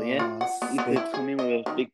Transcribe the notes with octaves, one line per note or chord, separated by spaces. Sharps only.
F4
F#5
B3
B3
E4
G#4
D#5
D#3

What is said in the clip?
yeah, used to come in with big